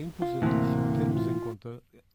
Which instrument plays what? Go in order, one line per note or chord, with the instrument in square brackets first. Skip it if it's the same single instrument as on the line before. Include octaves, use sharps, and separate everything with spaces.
[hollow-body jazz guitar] F4
[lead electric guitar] D2 C3 [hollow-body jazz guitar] A2 E3 [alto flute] A#3
[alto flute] F4